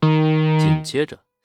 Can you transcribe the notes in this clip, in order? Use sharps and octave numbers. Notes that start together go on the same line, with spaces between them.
D#3